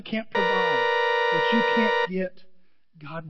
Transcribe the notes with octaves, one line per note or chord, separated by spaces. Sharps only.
A#4 B4 D5 A#5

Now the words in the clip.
can't provide, what you can't get, God